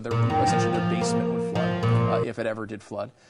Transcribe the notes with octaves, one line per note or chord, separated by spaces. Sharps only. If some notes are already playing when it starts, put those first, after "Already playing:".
A#2
D#3
F3
F3
A#3
F3
A#2